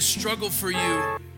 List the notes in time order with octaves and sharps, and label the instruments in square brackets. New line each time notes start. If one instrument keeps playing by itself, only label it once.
[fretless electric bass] G3 B3
[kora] G#4 A4 D#5 [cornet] C#5 [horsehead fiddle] A5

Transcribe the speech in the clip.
struggle for you